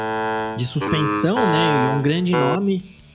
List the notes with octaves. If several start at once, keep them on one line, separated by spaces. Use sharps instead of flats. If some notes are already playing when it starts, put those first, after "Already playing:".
Already playing: A2
G2
G#2
A2
B2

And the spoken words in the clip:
de suspensão, né? E é um grande nome,